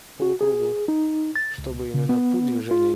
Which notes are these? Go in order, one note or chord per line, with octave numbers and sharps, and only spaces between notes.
F#4
G#4
D#4
A6
C#2
C#3
B3
F4